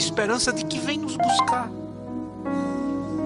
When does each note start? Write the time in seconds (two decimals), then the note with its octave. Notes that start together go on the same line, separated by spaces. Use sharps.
1.20 F5
1.29 G5
1.39 C6
1.49 A#5